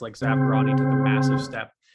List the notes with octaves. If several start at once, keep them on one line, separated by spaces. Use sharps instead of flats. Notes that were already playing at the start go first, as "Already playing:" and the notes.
C#3 C4